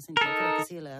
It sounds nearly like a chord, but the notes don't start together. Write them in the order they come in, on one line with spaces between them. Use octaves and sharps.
A#4 A4 D#4